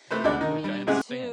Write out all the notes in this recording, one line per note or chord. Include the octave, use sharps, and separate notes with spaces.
C3 A3 B4 C5
D2 B2 D3 G#3 D5
D#3 D#4
G3
A1 C3 G#3 G#4 F#5